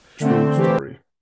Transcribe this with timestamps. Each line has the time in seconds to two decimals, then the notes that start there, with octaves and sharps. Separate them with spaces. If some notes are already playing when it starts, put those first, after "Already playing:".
0.20 D3 A3 C4
0.56 E3 A3 C4 G4